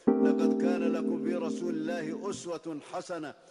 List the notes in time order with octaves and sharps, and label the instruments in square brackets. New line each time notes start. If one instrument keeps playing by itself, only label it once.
[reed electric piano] A3 B3 C4 D4 G4 A#4